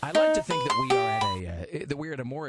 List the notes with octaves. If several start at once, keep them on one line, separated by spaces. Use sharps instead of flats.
D#4
B4
C6
G4
B5